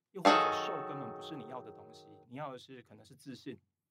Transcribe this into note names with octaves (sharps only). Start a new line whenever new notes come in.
D#3 F#3 G#4 A4 F5